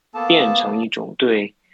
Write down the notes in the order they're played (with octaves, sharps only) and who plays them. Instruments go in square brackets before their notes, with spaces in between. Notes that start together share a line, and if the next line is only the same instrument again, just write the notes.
[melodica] A#3 B3 A5 [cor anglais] A4